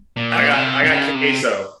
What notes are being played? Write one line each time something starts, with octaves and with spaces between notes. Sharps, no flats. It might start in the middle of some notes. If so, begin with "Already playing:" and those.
A#2
C3
C3
C#3
C3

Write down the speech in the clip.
I got I got queso.